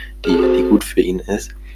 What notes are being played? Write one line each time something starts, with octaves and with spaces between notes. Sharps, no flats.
C4 F#4 G#4 A4 C5